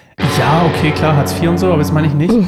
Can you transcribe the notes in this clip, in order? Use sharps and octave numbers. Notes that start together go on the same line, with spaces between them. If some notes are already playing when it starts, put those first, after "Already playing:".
F#2 D3